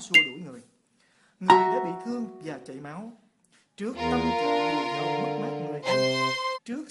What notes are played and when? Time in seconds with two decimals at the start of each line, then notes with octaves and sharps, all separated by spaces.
0.14 C7 F7
1.50 F#4 E5 A#5
3.95 E2 F4 A#4
4.41 D4
4.88 D3
5.85 C3 C5 C6